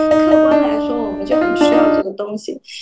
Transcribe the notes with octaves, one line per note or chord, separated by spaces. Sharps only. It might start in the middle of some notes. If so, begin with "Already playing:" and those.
Already playing: D#4
D#4
D#4
D4
D#4
F4
D4
D#4